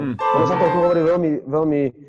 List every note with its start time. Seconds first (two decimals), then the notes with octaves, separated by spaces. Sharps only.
0.19 A4 C5 A5 B5 D6
0.52 F1 E2 A5
0.66 C5
0.83 E6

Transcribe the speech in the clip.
Mm. Ono sa to tu hovorí veľmi, veľmi